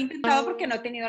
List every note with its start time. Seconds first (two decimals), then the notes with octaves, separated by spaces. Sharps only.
0.24 A#3